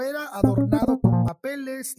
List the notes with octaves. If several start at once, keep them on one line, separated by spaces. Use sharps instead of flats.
A#2 C4
C#4
D4
B3
C4
A#2 F#3
F3